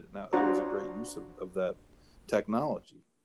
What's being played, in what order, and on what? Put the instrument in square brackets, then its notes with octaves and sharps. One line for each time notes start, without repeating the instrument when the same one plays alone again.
[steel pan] D4 F4 F#4 C5 D5 A#5